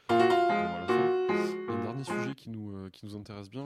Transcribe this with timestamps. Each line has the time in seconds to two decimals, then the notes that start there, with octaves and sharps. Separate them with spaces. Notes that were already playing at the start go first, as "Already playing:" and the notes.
0.09 A#2 F4
0.19 F#4
0.30 F4
0.49 F3 G#3
0.88 A#2 F#4
1.29 F3 G#3
1.68 A#2
2.07 F3 G#3